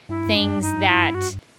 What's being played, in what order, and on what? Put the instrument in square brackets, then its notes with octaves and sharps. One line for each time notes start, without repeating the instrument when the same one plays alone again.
[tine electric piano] G2 [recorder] E4
[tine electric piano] F#2
[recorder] D4
[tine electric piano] G2
[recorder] D#4
E4
F#4